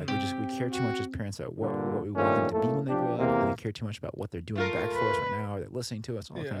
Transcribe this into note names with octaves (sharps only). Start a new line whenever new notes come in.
C4 G4
F#4
G2 A#2 D3
G2 A#2 D#3 F3 A3 C#4
B1 A2 A3 A#3 A4
A1 F3 D4 G4
E2 C3 A#3
A3 F4 A#4
B4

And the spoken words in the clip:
Like we just we care too much as parents about what what we want them to be when they grow up, and then we care too much about what they're doing back for us right now, or they're listening to us, all that yeah, kind